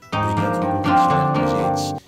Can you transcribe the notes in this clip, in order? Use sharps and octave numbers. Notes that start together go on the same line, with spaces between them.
G#2 D#4
F3 A#3 D4
G2
F3 C4 D4 F4
D3 D4
F3 A#3 D4
G2